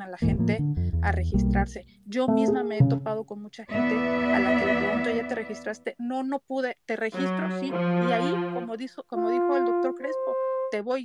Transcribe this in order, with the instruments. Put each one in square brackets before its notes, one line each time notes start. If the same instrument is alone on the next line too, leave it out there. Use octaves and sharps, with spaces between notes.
[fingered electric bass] D#1 G#2 E3 A#3
A2 F3 A#3
D3
F2
E2
B1 G3 A#3
[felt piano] A3
G#4
C#3
[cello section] E2 B3 D5 E5
[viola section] F#3
F3
[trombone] F4
C5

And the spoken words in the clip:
a la gente a registrarse. Yo misma me he topado con mucha gente a la que le pregunto, ¿ya te registraste? No, no pude, ¿te registro? Sí. Y ahí, como dijo, como dijo el doctor Crespo, te voy